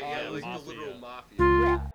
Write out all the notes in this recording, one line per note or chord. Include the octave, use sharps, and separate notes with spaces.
C#2 F4